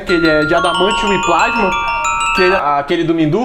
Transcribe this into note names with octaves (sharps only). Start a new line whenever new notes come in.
F6
F6
F6
C#6
G7
A#5 F#7
A#5 F7
A#5 D#7
D6 D#7
F6 E7
A#5
D6 D7
A#5
E6 D#7
E6 F7
E7
G6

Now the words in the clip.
Que ele é de adamantio e plasma. Que ele Ah, Aquele do Mindu?